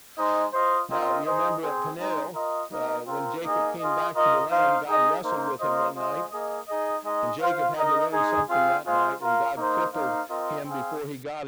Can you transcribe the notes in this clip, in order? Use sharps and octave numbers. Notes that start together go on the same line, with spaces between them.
G#3 D#4 C5 D#5
F4 C5 D#5
C4 F4 A#4 D#5
D#4 G#4 C5 D#5
C4 G#4 C5
G#3 D#4 C5
F4 A#4 D#5
A#3 D#4 A#4 D#5
C4 F4 A#4
A#3 D#4 G#4 D#5
F4 G#4 D#5
F4 A#4 D#5
D#4 C5 F5
D#4 G#4 D#5
A#3 D#4 C5
A#3 F4 C5 D#5
G#3 F4 C5 D#5
A#3 G#4 D#5
D#4 G#4 D#5
G#3 D#4 G#4 D#5
F4 C5 F5
D#4 A#4 D#5
G#3 D#4 G#4
C4 F4 G#4 F5
G#3 F4 C5 F5
F4 A#4 F5
A#3 D#4 C5 D#5
A#3 D#4 C5 F5
C4 F4 A#4 D#5
C4 G#4 F5